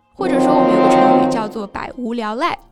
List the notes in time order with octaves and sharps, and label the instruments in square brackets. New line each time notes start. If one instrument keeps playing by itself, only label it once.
[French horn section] D3 D#3 F3 F#3 C4